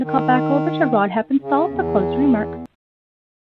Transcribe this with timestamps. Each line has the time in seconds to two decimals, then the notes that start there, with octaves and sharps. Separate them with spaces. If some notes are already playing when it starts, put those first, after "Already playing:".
0.02 D#3
1.41 C#3
1.68 E2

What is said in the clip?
the call back over to Rod Hepponstall for closing remarks.